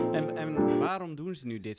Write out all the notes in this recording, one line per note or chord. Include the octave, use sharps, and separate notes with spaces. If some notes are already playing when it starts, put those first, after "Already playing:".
Already playing: A#2 F3 C4 D#4 A4
A#2 G3 D4 A4